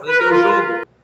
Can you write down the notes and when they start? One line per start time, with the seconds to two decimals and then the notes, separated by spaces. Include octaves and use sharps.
0.09 B4
0.19 A#4
0.30 F4